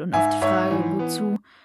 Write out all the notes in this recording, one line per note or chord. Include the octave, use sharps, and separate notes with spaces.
G#2 E5 G#5
G#2 C#5 E5
E3
B3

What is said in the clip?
Und auf die Frage, wozu